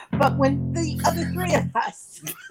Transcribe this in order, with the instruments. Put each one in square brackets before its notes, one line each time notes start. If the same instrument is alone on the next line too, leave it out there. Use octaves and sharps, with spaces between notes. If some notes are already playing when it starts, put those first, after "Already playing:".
[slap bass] F1 F2 C3 A3